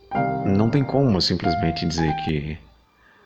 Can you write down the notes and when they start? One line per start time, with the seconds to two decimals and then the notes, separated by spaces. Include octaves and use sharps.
0.11 G5
0.15 C2 C3 D#3 G3 F5
1.44 F5
1.98 G#5
2.08 G5